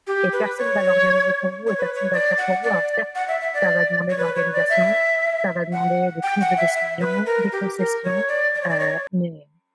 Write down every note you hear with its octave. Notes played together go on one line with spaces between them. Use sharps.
G4
B4
C#5
C#5
B4
C#5
D5
F#5
D5
F#5
E5
E5
D5
C#5
B4
C#5
D5
E5
F#5
G5
F#5
E5
E5
B4
A#4
G4
A#4
C#5
D5
D5
C#5
D5
C#5